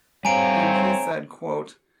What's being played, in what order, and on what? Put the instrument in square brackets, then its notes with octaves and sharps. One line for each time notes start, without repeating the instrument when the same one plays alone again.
[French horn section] D2 C4 C#5 [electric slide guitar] G3 F5 [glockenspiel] G#5 A#5 D7